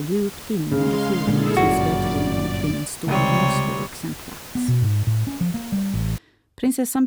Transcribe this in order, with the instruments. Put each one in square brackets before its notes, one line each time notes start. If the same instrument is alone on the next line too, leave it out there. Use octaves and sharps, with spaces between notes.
[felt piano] C#3 [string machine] G#3 F5 C6
[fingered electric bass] A#2 D3 G#3 [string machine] E4 G#4 A4
[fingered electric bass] G1 F#2 A#2 [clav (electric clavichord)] F#4 [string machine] D5
[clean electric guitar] C#2 [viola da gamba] C3 G3 C#5
[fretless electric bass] B3
B2
G#2
A2
C#4
F3
A#3
G3
A1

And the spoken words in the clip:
djupt inne under furorna som slöt ring omkring en stor mossbevuxen plats. Prinsessan